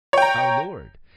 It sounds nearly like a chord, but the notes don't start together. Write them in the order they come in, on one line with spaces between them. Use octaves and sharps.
C#5 G5 A#5